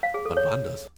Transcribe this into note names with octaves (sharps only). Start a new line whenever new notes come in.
F5
G#4
A4
C#5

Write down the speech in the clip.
wann waren das?